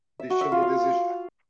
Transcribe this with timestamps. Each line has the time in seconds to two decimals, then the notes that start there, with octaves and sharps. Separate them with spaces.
0.20 E5
0.30 F#4
0.41 E5
0.52 F4
0.63 F5